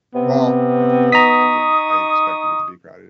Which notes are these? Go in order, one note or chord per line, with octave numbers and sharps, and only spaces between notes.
C3 B3 C4
D#4 A#5 C#6 D#6 B6